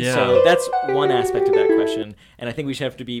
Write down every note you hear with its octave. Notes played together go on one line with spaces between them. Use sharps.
B4
D5
C5
F#5
G4
F#4
F#4
G4
A4
E4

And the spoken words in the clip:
Yeah. So that's one aspect of that question, and I think we should have to be